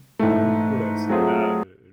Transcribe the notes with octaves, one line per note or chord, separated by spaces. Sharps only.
G#2 E3 A3
F#3 A3 C4 F4 G#4